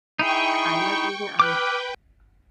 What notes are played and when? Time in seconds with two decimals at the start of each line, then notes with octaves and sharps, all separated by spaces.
0.19 D#4 E4 G#4 G5 C#6
1.40 B4 G5 D6 F6 F#6